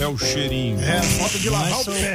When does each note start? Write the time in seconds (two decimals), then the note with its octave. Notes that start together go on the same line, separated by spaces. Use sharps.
0.21 A#1 A#2 F3 C4 G4
0.87 A#1 A#2 G3 C4